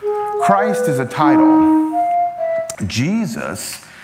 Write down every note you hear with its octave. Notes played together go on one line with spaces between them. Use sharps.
G#4
F5
B4
D#4
F5
E5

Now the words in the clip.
Christ is a title, Jesus